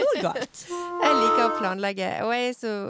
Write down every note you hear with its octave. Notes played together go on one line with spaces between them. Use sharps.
F4
D#4 A4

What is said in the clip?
noe galt. Jeg liker å planlegge, og jeg er så